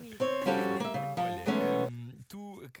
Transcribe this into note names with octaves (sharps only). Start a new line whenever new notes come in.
C4 C5 C#5
F3 G3 C#4 F#4 G4 A4
A#3 E5
C#3
F3
E3 F#3 G#3 A3 B3 C#4